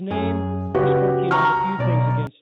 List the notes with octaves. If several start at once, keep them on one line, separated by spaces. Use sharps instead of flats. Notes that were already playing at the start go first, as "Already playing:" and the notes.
F#2 G#4
C#2 F#4 G4 B4
A#5 C#6 F6
B1 B2 D5